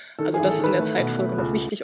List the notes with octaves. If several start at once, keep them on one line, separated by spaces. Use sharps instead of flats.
D#3 A4
G#4
A1
A4
D#3
B4
A3
B2
A3
C#2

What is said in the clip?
Also das in der Zeitfolge noch wichtig.